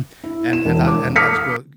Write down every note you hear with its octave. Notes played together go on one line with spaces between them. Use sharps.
E4
E7
E1
D6
D6 D#6 F6 B6 C#7